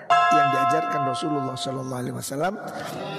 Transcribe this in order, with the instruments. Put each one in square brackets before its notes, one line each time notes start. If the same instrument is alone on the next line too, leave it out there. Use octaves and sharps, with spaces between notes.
[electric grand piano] F5 C6 E6 G#6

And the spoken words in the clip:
yang diajarkan Rasulullah SAW